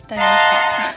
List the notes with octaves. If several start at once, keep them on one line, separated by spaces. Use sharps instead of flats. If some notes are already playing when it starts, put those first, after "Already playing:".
D#5 F5 F#5 A5 A#5 C6